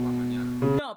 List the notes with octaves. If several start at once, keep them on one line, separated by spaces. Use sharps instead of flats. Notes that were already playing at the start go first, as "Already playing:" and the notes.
Already playing: B2
C#3